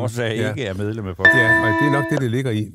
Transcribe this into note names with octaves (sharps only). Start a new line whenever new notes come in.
E4 A6